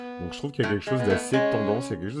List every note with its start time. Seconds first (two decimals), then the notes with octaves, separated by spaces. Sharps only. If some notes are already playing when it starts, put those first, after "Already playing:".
Already playing: B3
0.63 A2 A3
0.87 G#3
0.98 G#3 B3
1.10 A2 A3
1.33 G#3 C#4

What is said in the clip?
Donc je trouve qu'il y a quelque chose d'assez tendance, il y a quelque chose